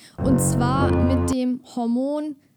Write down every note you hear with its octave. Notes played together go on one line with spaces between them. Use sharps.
F#1
F2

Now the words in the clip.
und zwar mit dem Hormon